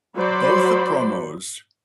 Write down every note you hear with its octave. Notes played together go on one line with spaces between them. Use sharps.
F#3 F#4 C5 D5 B5 C6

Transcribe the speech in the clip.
both the promos